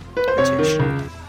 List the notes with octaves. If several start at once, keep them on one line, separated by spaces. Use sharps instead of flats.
B4
C5
C3 C#5
D#3
C#2